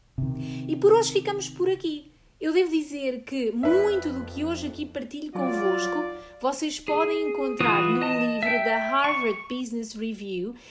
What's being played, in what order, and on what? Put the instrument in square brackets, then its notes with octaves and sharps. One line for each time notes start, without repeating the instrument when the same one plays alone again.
[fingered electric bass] C3 D#3
[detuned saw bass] F2 [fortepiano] B4 E5
[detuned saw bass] F#3 [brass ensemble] F4 D5
[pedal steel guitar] G#4
E3 F4 F#4 D#6
D#5 A5
E5 G5
C#6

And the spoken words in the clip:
E por hoje ficamos por aqui. Eu devo dizer que muito do que hoje aqui partilho convosco vocês podem encontrar num livro da Harvard Business Review,